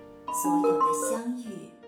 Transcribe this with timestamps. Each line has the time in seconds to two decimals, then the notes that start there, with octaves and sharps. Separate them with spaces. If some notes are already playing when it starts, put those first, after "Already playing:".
0.28 B5
0.45 D4
0.64 A#4
0.80 C6
1.02 C5